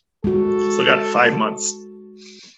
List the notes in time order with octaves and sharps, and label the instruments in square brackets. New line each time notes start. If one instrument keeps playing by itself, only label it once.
[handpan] G#3 F#4 [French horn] A4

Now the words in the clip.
still got five months.